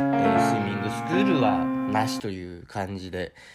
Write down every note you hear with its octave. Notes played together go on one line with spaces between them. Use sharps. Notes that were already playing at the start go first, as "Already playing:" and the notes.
Already playing: C#3 C#4
A#3
A3
A#2 A#3
C3 C4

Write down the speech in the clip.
えー、スイミングスクールはなしという感じで、